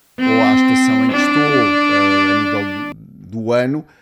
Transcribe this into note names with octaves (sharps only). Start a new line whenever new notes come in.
C4
D4